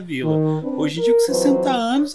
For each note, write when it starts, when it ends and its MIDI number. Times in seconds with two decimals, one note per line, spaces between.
0.23 0.58 51
0.63 0.87 60
0.63 0.87 62
0.63 0.87 71
0.97 1.26 70
1.28 1.73 41
1.28 1.73 52
1.28 1.73 54
1.28 1.73 71
1.28 1.73 72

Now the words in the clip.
vila. Hoje em dia, com 60 anos,